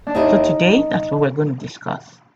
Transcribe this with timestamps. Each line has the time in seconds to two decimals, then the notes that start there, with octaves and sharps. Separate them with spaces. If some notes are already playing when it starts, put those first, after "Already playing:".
0.07 D4
0.14 D#2 D#3 G3 C4 D#4 E4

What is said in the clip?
So today, that's what we're going to discuss.